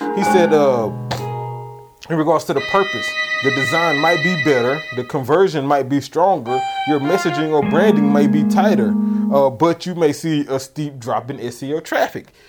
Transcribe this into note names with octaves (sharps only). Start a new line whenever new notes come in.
A3 D4 E4 G#4 A#4
D3 G#3 A3 D4 G4 C5 G#5 C#6
B2
G#4 A#4
D#5 B6
G5
F4
G#3 A#3 G#5